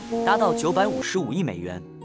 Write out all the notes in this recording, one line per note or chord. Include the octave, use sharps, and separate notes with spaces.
A#3
C4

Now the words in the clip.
达到九百五十五亿美元。